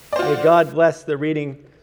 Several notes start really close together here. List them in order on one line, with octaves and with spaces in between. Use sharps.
D5 C5 F4 F#4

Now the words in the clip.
May God bless the reading